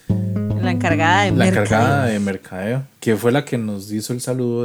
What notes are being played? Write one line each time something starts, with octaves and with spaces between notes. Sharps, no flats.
G#2 F#3
G#3
G#2
B3
G#2 D4
G#2
G#2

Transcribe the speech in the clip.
La encargada de mercadeo. La encargada de mercadeo, que fue la que nos hizo el saludo